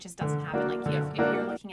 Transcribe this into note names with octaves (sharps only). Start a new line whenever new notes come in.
D3
F#3 A#3 D4 F#4
D3
F#3 A#3 D4 F#4